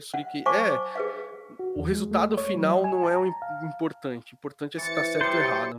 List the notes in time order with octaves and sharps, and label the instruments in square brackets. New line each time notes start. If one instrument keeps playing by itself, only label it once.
[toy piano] F#5
C5 F5 G#5 A5 C#6 D6
G#4 B4 F5
[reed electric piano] F#4
E2
G#3
A3
C#5
F#3
D#5
G#5
A5
A#5
F5
[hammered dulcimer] E3 C5 [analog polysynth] A6 C#7
[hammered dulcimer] F#3 G3 [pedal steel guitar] C5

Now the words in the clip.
destruir quem... É, o resultado final não é o importante, o importante é se está certo ou errado,